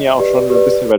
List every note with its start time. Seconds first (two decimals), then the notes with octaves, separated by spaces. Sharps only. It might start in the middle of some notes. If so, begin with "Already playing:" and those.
Already playing: D#5
0.20 G4 B4 D5
0.50 G4 B4 D5